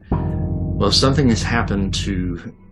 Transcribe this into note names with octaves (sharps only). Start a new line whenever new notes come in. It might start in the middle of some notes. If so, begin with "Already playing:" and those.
G1 F2 C3 D#3